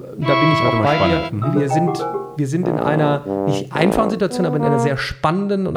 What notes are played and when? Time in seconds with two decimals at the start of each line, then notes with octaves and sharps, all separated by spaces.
0.23 E4 C#6
0.85 E4 F5
1.42 D4 F4 E5 D#6 E6
1.55 A4 C5 B5
1.69 C5 D#5 G5 A#5
1.86 E4 F4 G4 F#5 D6
2.00 A#4 C5 G#5
2.14 G4
2.63 A#1
3.27 G2
3.75 A1
4.31 B3
4.59 A#3